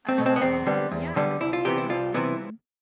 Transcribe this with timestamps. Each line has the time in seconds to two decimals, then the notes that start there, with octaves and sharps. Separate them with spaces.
0.09 C4
0.18 B2 A3
0.26 C4
0.36 B3
0.41 E2 C4
0.66 D3 G3 B3
0.92 E2
1.16 D3 G3 B3
1.40 C2 E4
1.53 F4
1.65 C3 E3 B3 G4
1.78 E4
1.89 C2 F4
2.14 C3 E3 B3 E4